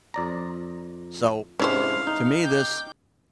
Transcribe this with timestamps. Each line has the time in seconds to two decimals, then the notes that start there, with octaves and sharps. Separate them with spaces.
0.14 F2 D5 A#5
1.59 G#2 C3 C#4 D4 E4 C5 F5
2.07 D#4
2.43 G5 D6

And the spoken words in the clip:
So, to me, this